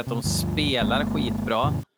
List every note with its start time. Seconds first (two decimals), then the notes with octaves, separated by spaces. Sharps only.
0.07 C3
0.24 D2 G2 F3
0.81 G1 G#3 A#3 C4
1.63 F2 A2 C#3 E3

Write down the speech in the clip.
att de spelar skitbra.